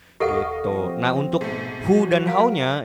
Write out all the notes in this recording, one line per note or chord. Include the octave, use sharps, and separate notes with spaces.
D#1 G4 A4 D#5 F5 F#5 C#6
F3 C4
G#2 B2 A3
F#3 F#4
A#4 F5